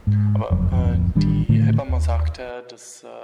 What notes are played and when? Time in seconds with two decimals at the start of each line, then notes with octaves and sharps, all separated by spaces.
0.07 G#2
0.50 F#1 F2 F#3
0.72 D1 G1 F2
1.15 A1 D#3 G3 D4
1.49 A2 D3 D#3 A3
1.89 D#2